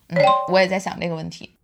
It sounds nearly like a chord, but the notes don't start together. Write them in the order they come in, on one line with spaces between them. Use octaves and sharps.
C#5 D5 G5 C6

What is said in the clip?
嗯，我也在想这个问题。